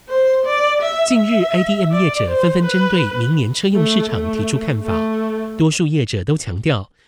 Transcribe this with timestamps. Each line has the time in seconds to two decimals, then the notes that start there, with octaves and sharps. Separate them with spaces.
0.09 C5
0.46 D5
0.82 E5
1.19 E5
1.91 D5
2.28 C5
2.64 B4
3.74 A3
4.10 A3
4.84 A3